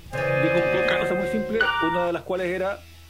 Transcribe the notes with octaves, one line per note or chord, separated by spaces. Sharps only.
C#3 E3 C5 D5 D#5 G#5
D#2 F#3 F#4
G4 A#4 A#5 D6 F#6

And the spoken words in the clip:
dijo Cercano. cosas muy simples, una de las cuales era